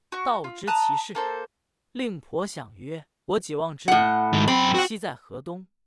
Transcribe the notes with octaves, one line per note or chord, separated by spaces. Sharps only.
F#4 C#6
F4
A5 A#5 D#6 F#6
A#3 A4 C5
A2 F#5
G#2 D#3
F#2 C4 B5
F#4 F#5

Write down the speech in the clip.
道知其事。令婆想曰：“我几望之矣，昔在河东，